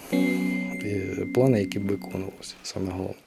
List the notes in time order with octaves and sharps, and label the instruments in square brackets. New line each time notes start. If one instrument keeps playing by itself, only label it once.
[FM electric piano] F#3 B3 C#4 C7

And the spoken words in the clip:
і плани, які б виконувалися, саме головне.